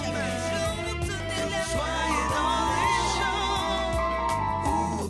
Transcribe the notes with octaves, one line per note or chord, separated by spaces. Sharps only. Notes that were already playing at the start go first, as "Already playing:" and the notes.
Already playing: E4
E4
F4
E4
D#4 A5 B5
D6
B5 C#6
A#5 C6
A5 B5
F4 A#5 C6
A5 B5
A#5 C6
A#5 C6
E4 B5 C#6
B5 C#6
C6 D6
A#5 C6
E4 A5 B5
G#5 A#5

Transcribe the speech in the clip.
main. Que vous soyez dans les champs ou au